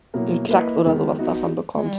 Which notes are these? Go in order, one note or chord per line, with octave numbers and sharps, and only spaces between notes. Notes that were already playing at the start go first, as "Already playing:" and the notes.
B2 F#3 A#3 E4 A#4
A#3 E4 B4 D#5
D#3 G#3 B3
B3 D#4 F#4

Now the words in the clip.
einen Knacks oder sowas davon bekommt.